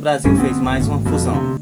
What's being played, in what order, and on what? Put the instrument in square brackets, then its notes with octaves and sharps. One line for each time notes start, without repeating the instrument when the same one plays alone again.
[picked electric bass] A#1 G2 G3 C#4
B3 C4
F1
G#1
F2 B2
C3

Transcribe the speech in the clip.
Brasil fez mais uma fusão,